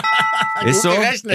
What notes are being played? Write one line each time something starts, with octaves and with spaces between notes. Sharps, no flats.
A5 E6 B6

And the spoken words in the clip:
ist so, gerechnet.